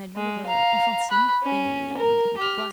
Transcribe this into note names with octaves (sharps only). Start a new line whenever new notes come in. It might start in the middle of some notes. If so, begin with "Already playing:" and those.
G#3
F5 A#5
B5 F#6
C#4
A#4
G4 F6